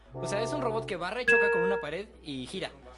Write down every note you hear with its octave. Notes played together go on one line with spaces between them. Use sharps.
D2 C3
A#4 G#6 E7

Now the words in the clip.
O sea, es un robot que barre, choca con una pared y gira.